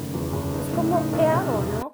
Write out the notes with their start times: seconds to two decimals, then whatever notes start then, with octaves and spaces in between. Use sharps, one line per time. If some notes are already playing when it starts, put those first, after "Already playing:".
Already playing: F#1 D#3 A3
0.14 E2
0.33 F#1
0.53 D#4
0.73 A2
0.93 D#4
1.13 B1
1.32 C3
1.52 E2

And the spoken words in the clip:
Entonces, ¿cómo, ¿qué hago, no?